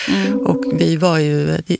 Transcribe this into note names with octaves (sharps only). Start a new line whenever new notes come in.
C4 C#4 B4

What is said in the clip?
Mm. Och vi var ju,